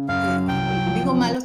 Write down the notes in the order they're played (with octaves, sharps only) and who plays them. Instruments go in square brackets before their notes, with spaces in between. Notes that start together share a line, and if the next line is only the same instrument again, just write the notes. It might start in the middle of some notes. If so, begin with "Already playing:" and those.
Already playing: [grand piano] C#3
[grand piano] F#2 [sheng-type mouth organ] F5
[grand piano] F#3
[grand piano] C2 [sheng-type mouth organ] G5
[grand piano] F#3
F3
C#4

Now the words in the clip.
Y, y digo malos,